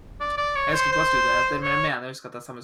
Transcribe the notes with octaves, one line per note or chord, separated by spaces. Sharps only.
D5
D5
C#5
C5
C5
C#5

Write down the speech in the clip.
Jeg husker ikke hva studioet heter, men jeg mener jeg husker at det er samme